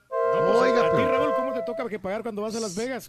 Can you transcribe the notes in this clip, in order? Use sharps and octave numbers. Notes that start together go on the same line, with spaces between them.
A#4 C5 E5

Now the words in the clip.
No, pues, Oiga, a, a pero... ti, Raúl, ¿cómo te toca que pagar cuando vas a Las Vegas?